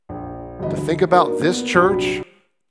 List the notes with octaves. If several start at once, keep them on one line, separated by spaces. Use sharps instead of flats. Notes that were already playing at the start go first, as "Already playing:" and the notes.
A#1
G1 E3 F#4 D#5 B5
D2
A#3 D4 D#4 F#4 A#4
A#3 B3
A#1 C3 F#3 D4 F#4 B5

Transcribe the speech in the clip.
to think about this church,